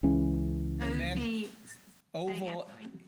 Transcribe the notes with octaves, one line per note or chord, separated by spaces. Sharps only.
C#2 C#3 E3 C#4